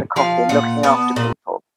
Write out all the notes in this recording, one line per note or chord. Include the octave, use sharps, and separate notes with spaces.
F3 F5
A#2 F#5
B3 A5
A#2